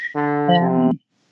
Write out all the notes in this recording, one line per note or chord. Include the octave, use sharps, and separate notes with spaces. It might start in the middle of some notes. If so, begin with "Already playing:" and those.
D3
C3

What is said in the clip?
um,